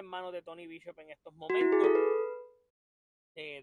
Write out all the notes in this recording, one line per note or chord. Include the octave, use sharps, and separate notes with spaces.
F#4
E4
G#4
A4
B4